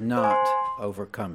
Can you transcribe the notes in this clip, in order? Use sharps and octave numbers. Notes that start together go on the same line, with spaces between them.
C5
G#5
C6